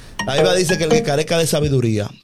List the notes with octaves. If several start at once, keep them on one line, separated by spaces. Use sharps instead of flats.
A#5
D#3
G#5
A#3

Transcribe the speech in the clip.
La Biblia dice que el que carezca de sabiduría,